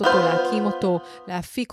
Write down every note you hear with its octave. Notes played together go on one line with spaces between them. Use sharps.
B3 F4 C5